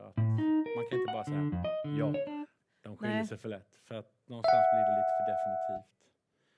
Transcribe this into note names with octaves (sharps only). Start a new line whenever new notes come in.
A2
D#4
A#4
F#4
F#5
D3
F2
D#5
D3
C#5
D4
E5 F#5